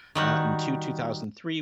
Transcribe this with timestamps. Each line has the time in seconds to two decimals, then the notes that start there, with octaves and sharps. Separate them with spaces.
0.15 D#3 G3 F#4